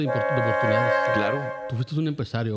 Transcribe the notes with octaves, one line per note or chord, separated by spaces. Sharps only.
C#4 C5 D#5